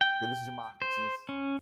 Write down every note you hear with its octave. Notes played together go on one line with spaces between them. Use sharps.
G5
C5
C#4